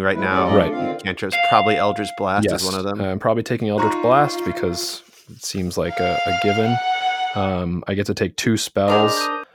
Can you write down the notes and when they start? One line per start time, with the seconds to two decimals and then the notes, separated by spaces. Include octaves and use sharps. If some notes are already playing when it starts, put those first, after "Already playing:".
0.13 F3 F#3 G#3 E4 B4
0.29 A2 G3 C#4 A4 D5
0.43 F#3 G3 C#4 F4 D5 D#5
0.57 A3 D4 A4
0.71 D3 D#3 C4 F4 F5
1.33 F5
3.78 D#4 F4 C5 A#5 C6 C#6
5.88 F5
6.66 F#5
8.88 D4 G#4 A#4 C5 D#5
9.17 D#6 G6